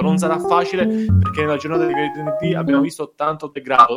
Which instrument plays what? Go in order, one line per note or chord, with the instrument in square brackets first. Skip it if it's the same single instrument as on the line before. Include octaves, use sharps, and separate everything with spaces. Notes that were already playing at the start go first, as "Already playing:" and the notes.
[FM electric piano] F#3
F4
G4
A3
F#2
D#6
C#6
F4
G#5
D#5
E3
C#4